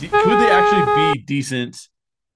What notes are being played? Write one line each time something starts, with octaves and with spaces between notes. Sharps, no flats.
G#4
A4
G#4
G#4
G#4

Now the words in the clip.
Could they actually be decent,